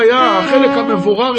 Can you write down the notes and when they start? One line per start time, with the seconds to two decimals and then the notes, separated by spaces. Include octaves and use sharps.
0.18 E4
0.49 C#4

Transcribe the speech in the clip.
היה החלק המבורר